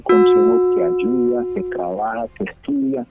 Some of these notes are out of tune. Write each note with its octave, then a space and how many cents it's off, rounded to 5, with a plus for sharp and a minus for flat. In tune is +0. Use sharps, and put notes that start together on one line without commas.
F#4 -30 E6 +10